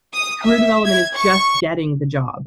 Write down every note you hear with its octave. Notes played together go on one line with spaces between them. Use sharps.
D#6
E5
G#6
C#6